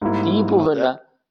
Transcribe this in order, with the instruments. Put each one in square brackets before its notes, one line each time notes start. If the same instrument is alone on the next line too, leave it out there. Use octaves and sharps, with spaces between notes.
[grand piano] G#2 G3 A#3 E4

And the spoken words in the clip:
第一部分呢，